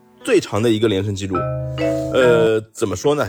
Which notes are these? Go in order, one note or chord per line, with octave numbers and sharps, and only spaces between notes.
D#2 C3 D#5
D#4 B4 C#5 E5
E3 D#5 A#5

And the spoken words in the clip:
最长的一个连胜记录。呃，怎么说呢？